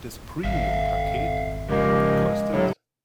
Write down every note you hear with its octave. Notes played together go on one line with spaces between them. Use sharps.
G#1 F2 E5 F5
C#3 F3 G#3 A#3 G4 A#4
D#2 A2 D3 F#3